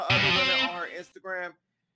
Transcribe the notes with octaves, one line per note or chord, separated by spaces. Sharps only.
B2
G2
C#3
F3
C4